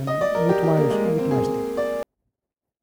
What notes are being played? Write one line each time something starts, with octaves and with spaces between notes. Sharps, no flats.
D#5
D5
A#4
G4
G4
A#3
G#3
A#3
C4
G#4
D5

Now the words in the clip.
muito mais, muito mais tempo.